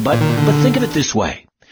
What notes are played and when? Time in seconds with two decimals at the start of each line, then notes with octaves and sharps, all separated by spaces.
0.13 A#2
0.21 D#3
0.29 A#2
0.37 D3